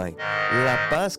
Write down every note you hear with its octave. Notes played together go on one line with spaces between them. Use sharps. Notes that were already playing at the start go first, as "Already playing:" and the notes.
G#2 D#3 D#5
D#5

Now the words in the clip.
hay. La paz